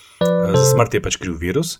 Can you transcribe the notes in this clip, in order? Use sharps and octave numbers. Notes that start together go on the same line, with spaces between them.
F3 B4 D5
C3 A4 C5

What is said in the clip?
Uh, za smrt je pač kriv virus.